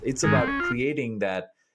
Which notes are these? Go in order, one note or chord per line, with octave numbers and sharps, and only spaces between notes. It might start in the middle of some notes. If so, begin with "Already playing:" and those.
G#2 D#3 G#3
C4
C#4
F4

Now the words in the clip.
It's about creating that